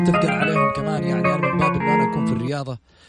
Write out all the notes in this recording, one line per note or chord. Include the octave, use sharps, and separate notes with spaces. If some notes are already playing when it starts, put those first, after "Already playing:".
Already playing: F3
G#3 D#5 F5
F5 G5
G#3 E5 F#5
C#5 D#5
G#3
F3
F3 C#5 D#5
C5 D5
F3
B4 C#5
A3 G#4 A#4
E3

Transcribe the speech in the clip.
تثقل عليهم كمان يعني أنا من باب إنه أنا أكون في الرياضة